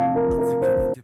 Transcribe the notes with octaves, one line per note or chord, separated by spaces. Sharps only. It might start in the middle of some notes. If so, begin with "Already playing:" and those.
Already playing: C3 F3 F5 A5
A#4
A#4
C5